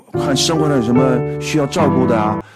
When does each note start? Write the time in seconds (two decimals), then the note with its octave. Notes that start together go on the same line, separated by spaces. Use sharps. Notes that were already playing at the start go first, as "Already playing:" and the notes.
0.14 E2 D3 F4
0.55 G4
0.95 D2 D3 A4
1.78 G2 E3